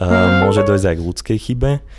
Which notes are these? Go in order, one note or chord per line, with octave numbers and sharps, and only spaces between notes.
A#3 F5
C4
A4
C#5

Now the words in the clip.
uh, môže dojsť aj k ľudskej chybe,